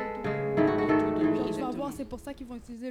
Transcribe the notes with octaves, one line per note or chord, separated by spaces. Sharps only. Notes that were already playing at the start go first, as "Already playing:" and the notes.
Already playing: G#3 A4 B4
C#3 G#3
G#2 D#3 A3 E4
F#4
F#4
G#2 D#3 A3 A4
G#2 E3 A3